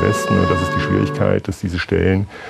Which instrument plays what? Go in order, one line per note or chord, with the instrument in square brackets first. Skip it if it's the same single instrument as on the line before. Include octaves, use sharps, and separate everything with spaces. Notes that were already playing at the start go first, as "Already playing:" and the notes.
Already playing: [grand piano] E3 F#3 G3 A3 B3 [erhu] C#5
[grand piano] F#3 A3
B2 D3
B2 D3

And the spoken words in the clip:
Westen. Und das ist die Schwierigkeit, dass diese Stellen